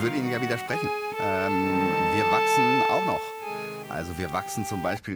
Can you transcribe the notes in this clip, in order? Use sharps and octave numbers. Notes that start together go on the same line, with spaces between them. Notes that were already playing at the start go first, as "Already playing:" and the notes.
Already playing: D#3 G3 B3 D#4 F4 F5
F#4 F#5
G#4 G#5
A4 A5
D#3 G3 C4 D#4
C3 D#3 G#3 G#4 G#5
G4 G5